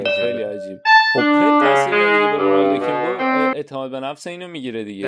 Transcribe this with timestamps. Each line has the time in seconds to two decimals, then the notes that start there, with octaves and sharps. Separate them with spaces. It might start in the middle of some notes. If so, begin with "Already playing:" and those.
0.06 D5
0.86 A5
1.18 D4
1.60 C#3
1.92 G#3
2.36 G2
2.80 B2
3.19 C4